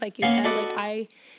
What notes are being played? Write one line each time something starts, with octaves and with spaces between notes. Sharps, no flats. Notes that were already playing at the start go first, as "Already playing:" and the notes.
A#3 B3 C#4 F5
F#4 A4 B4 D5 D#5